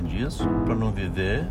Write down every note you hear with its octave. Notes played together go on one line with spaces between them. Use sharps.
G#2 E3 B3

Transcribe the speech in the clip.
disso para não viver